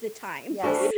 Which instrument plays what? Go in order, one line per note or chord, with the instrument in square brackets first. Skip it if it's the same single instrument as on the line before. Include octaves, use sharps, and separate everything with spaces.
[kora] G3 A3 D4 [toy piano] C5 G#5 C#6